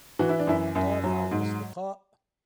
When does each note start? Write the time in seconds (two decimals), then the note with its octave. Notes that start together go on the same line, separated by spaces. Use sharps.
0.19 E3 F#4
0.29 E4
0.39 D4
0.47 F#2 E4
0.75 F#2
1.04 F#3
1.31 G#2